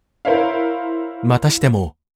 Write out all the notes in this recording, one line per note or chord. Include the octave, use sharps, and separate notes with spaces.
E4 A#4 C5 C#5 E5 F5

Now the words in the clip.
またしても、